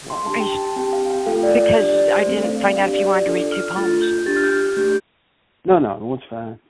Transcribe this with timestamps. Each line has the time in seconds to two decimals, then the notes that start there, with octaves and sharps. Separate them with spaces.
0.10 C6
0.26 D4 G4 A5
0.40 G5
0.53 A5
0.76 C4 G4 G5
0.93 F5
1.10 G5
1.26 A3 F4 A4 F5
1.43 D5
1.61 D5
1.76 D4 G4 D5
1.94 D5
2.10 C5
2.26 A3 C4 A4
2.44 F5
2.60 D5
2.77 D4 G4 F5
2.94 D5
3.10 D5
3.26 D4 F4 A4 D6
3.52 F6
3.76 A3 F4 A4 A6
4.02 G6
4.26 D4 G4 A6
4.37 F6
4.44 G6
4.60 G6
4.76 A3 D4 G4 G6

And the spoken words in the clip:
Wow. I, because I didn't find out if you wanted to read two poems. No, no, one's fine.